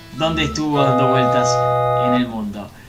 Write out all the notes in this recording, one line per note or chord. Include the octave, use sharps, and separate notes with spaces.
D2 E6
B2 B4 D#5 F5 G#5 D#6